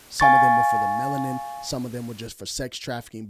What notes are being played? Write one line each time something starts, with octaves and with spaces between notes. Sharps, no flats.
F5 G#5 C#6 A6